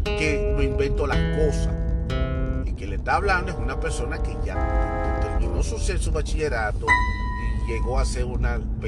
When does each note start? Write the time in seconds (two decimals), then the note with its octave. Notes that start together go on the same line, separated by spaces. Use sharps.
0.06 G#3
1.12 E3
2.10 C3
3.20 D3 D#3
4.54 G#2 C4 E4 G#4
5.40 F2 A#2
5.62 E2
6.88 B5 A#6 B6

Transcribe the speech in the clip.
que no invento las cosas. Y que le está hablando es una persona que ya terminó su, su bachillerato, llegó a hacer una,